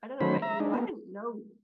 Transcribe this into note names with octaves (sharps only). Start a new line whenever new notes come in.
D#3 F#3 A3 C#4 C5 B5
E5 A#5
G#3 D4 D#4
A#3 B3